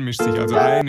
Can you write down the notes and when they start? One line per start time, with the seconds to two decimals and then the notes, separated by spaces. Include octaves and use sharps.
0.19 A#3 F4 A4 A5
0.53 G#4 A4 E5 F#5 G5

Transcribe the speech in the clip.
mischt sich also ein